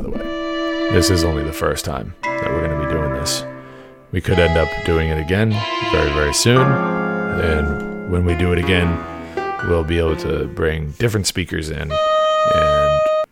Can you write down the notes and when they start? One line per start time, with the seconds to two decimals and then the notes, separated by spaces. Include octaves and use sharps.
0.14 E4 D5
2.23 C3 E4 D5 B5 B6 C7
4.30 G#4 E5
5.52 E4 F4
6.56 G#2 F3 C4 C#4 C#5 F5 A5 D6
8.29 F4
8.62 C#3
8.82 E2
9.37 G4
9.59 F#6
10.08 F3
11.91 D#5